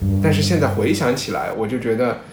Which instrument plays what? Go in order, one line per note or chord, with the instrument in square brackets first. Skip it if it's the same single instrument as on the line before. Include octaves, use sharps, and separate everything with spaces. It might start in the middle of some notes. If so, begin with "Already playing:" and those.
[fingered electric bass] G2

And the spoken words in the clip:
但是现在回想起来，我就觉得，